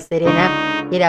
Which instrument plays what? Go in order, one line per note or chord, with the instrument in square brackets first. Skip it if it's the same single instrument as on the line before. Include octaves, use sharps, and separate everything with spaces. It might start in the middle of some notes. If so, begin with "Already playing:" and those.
[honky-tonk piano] C#2 D3 C#6 [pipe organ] D#4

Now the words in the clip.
Serena que era